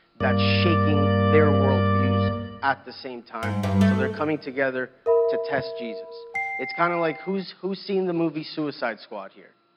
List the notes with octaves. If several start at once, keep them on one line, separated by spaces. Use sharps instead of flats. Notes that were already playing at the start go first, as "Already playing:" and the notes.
G2 A#3 D5
G#2
G2
A3
A#4 E5 B5
G5 C7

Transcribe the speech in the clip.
that's shaking their worldviews at the same time. So they're coming together to test Jesus. It's kind of like who's, who's seen the movie Suicide Squad here?